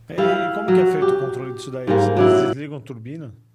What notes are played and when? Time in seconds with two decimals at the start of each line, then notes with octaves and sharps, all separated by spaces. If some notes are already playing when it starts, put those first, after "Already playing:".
0.18 G3 E4 E5 F5
0.68 F#3 F#4
1.02 G4
1.87 G#2 G3 A#3
2.16 F#3 D4 E4